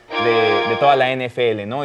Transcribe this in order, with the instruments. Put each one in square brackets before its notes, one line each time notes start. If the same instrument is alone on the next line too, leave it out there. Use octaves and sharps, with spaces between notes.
[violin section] D#4 F4 A#4 G5 D6 G#6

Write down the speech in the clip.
de, de toda la NFL, ¿no?